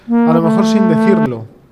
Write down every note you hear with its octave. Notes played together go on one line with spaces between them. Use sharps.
A#3
A3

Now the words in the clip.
a lo mejor sin decirlo,